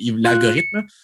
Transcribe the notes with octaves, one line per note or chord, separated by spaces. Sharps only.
F4 F#6
C#7